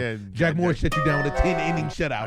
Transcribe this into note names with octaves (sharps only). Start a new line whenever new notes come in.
D#5 D6
F#3 A6
G4 C5 E5 F#5